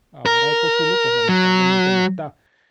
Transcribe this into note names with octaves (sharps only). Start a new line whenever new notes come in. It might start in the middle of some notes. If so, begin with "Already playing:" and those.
A#4
F#3